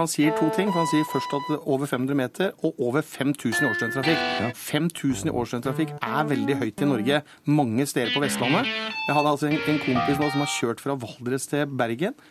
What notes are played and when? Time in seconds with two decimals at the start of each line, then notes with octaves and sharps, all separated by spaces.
0.24 A3
0.70 B5
1.10 B5
3.52 F4
4.03 B3 E4 G4 F#5
5.10 G1
5.65 D3
6.06 A3
6.33 C#4
6.78 G3
8.05 B3
8.23 C#2
8.43 C3
8.63 A3
8.90 A5
9.52 C#4 D4 A#4
9.95 D#2 F3 F5 G5 D6 D#6
10.22 A#4